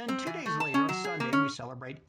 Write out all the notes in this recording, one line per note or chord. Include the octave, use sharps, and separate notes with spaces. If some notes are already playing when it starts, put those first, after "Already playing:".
C4
E3
A3
A5
C#4
F#3
G#4
A#3
C#4